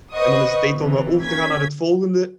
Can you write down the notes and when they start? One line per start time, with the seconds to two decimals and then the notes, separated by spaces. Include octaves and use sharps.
0.13 B4 C5 D#5 F#5 C#6 D#6
0.74 C3 E3
1.22 A#3 C#4 G#6 B6